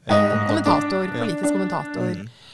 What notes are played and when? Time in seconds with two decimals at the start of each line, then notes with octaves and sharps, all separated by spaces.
0.09 G#2 D#5
0.65 D4 D6
1.43 D4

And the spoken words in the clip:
Eh, kommentator. kommentator, Ja. politisk kommentator. Mm.